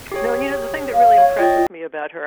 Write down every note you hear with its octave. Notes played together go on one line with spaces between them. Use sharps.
G4 G#4 C#5
F5
C#5
F4 D5 D#5 G5